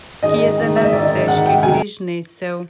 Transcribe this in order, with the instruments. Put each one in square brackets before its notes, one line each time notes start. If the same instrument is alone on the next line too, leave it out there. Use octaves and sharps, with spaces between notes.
[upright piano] G#2 D#3 G#3 D#5
G#2 D#3 G#3
E5
D#5
G#2 D#3 G#3 D5
G#2 D#3 G#3 F#5
G5
C3 D#3 F#3 G#5